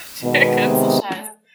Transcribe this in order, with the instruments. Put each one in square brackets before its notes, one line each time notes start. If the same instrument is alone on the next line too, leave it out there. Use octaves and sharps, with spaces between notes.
[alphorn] B2 [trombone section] D#3 G#3 B3
[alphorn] C3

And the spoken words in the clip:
Der ganze Scheiß.